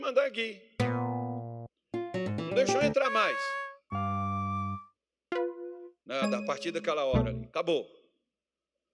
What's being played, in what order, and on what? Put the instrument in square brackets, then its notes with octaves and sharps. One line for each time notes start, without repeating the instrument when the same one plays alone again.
[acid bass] A#2 [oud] B3
[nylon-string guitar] F4
F#3
G#2
E3
G3
G4
D2
[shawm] C#5
[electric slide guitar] G2 F5 [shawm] D6
[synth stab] F4 B4
G#3 C#5 D#7
C2 B2 A3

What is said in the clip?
mandar aqui. Não deixou entrar mais. Nada, a partir daquela hora ali. Acabou.